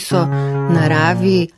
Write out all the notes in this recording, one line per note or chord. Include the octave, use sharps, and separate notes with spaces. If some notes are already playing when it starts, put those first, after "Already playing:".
C#3
C#3
C#3
C#3
A#2
A#2